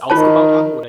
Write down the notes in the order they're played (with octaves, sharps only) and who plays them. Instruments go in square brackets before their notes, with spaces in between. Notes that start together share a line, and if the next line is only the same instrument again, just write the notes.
[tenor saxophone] D#3 [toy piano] F4 C#5 A5